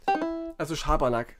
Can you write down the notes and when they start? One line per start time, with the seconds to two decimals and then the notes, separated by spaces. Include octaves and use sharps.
0.08 G4
0.15 D#4
0.21 E4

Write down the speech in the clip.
Also Schabernack.